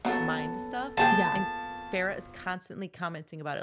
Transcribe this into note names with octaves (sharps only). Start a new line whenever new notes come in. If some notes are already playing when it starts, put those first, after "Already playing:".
C#3 F#3 B3 A4
F2 A#3 G#4 G5 A5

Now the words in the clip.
mind stuff, Yeah. and Feyre is constantly commenting about it.